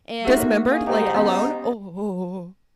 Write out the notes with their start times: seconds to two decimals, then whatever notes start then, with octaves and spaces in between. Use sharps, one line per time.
0.25 D#4 F#4 G4 A4 C5 E5
0.37 A#3
0.71 G#4 F5
0.87 G#2 D#4 G4 C5
1.15 B3 C#4 D#5